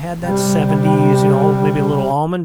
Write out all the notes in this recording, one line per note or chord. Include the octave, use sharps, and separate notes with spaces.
C3 G3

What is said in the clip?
had that '70s, you know, maybe a little Allman